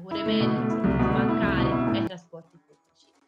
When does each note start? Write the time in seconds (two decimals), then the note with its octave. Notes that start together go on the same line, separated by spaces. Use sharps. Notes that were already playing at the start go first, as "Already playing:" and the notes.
0.11 E4
0.26 A3
0.40 B2
0.55 A3
0.70 E4
0.84 C2
0.99 B2
1.13 A3
1.29 E4
1.42 C2
1.57 B2
1.71 E4
1.87 A2